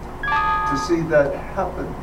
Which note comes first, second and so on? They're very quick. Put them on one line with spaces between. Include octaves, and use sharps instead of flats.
G#6 D6 A5 D#6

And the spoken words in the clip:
to see that happen,